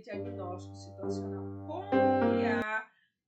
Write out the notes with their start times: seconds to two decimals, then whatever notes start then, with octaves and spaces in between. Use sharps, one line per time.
0.13 G2 G3
1.03 G2 G3
1.92 G2 G3 C4
2.21 A#3